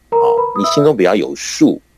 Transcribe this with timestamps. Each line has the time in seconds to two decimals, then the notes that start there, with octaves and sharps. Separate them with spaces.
0.12 A#4 A#5
0.37 B4 B5
0.56 D#6
0.64 E5 E6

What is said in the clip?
啊，你心中比较有数，